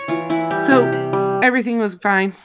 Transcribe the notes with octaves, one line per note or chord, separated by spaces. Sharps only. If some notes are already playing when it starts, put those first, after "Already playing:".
Already playing: C#5
E3 F4
E3 E4
G3 G4
C3 G4
C3
G3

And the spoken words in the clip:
So everything was fine.